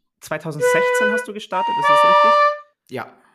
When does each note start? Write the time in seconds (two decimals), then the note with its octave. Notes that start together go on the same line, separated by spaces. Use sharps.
0.60 B4
1.53 A#5
1.84 D5